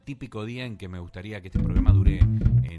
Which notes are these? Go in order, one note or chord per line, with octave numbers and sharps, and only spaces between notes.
D1 E3
C4 C#4
G2
G1 D3
A2
B1 A#2